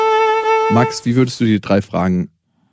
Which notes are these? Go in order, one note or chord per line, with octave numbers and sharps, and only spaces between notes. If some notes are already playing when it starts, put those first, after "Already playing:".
Already playing: A4
A4